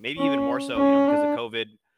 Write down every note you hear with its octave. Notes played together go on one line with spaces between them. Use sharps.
C#4
C#4
D4